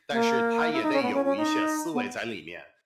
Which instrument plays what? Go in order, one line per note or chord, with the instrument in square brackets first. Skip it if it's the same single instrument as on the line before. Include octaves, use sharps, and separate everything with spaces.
[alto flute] A#3
E4
D#4
C#4
B3
C#4
C#4
D#4
B3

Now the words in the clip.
但是它也得有一些思维在里面。